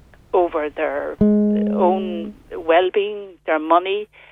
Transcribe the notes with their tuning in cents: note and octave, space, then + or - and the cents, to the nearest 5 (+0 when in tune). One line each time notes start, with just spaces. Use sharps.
G#3 +10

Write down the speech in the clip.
over their own well-being, their money,